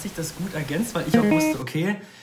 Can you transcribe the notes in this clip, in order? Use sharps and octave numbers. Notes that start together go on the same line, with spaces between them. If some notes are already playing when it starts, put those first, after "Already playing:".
A#3
G#3
D#4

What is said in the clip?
sich das gut ergänzt, weil ich auch wusste, okay,